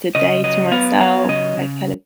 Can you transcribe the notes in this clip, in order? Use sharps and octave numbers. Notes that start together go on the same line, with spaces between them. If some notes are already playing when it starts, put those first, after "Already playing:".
C#3 D#5
F#3 D#5
B3 F5
F#3 F5
C#3 D#5
C#3